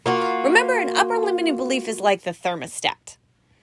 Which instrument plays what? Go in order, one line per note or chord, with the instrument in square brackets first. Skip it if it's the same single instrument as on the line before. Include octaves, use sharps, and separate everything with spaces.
[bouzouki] A#3 F4 F#4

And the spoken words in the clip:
Remember, an upper limiting belief is like the thermostat.